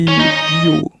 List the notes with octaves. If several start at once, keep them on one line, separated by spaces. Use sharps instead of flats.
C#4
D#4
D#5